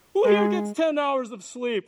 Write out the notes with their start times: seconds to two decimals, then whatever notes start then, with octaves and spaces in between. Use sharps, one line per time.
0.25 G#3